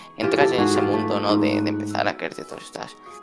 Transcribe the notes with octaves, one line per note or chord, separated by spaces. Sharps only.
E3 F4 G4
G4 A4
G#2 F#4 G#4
F4 G4
A3
G#2